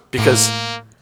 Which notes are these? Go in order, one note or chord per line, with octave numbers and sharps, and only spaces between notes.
A2 A#3